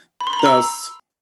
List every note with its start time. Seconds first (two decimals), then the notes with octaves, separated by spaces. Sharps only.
0.21 B5
0.27 C6
0.33 B5
0.39 A#5
0.46 E6